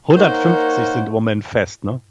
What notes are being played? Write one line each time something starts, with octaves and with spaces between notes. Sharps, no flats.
A#3 D#4 A#4 C5 C#5 F#5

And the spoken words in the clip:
150 sind im Moment fest, ne?